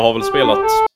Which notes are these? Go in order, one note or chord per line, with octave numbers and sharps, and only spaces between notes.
G4
G4
D4
G4
A4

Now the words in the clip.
har väl spelat